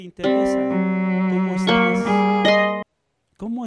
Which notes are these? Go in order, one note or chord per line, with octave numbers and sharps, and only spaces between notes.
G3 C4
F#3
A#3 C#6
G3 G#4
D#5 C6